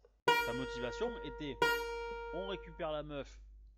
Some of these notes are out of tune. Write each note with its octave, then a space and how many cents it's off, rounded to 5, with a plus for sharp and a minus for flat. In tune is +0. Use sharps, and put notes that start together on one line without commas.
A#4 +15
A#4 +5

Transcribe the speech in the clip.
Sa motivation était on récupère la meuf,